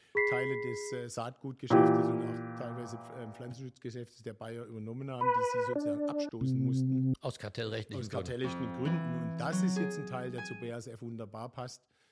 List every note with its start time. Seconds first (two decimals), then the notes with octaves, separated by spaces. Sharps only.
0.15 G#4 B5 B6 C7
1.70 A#2 E3 G4
5.21 B4
5.76 D4
6.41 C3
8.44 F2
8.85 E3
9.52 F#3
9.76 G#4
10.38 G#5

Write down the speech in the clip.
Teile des äh, Saatgutgeschäftes und auch teilweise äh, Pflanzenschutzgeschäftes der Bayer übernommen haben, die sie sozusagen abstoßen mussten. Aus kartellrechtlichen Aus kartellrechtlichen Gründen. Und das ist jetzt ein Teil, der zu BASF wunderbar passt